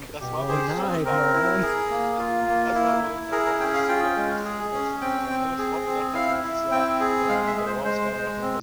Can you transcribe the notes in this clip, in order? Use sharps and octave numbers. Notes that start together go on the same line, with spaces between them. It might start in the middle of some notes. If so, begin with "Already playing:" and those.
G4
G#4 C5
C4
C4 A#4
E4
G#4
A#3
F4
A#3
E4
E4
G#4 A#4
A#4
C#4 G5
F5
F4 G5
G#3
G#4
C#4
C4 G5
C4
G#4
C4
E4 F5
E4
C4 G5
G#4
G#3 F5
E5
G#3
C5
G#3 C5
G#3
C4